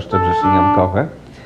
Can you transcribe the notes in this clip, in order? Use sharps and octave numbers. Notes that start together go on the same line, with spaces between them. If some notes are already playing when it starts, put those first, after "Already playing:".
A4
D4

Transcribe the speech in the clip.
szczebrzeszynionkowe.